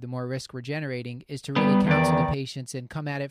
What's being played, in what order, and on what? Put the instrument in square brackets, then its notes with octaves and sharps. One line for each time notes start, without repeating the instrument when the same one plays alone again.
[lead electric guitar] G3 B3
[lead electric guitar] E2 D5 [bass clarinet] D#3